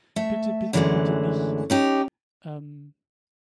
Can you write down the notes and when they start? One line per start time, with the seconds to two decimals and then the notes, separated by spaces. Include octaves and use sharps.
0.16 A3 E5
0.73 F#2 D3 E3 F3 G#3 A3
1.70 C#4 D#4 G4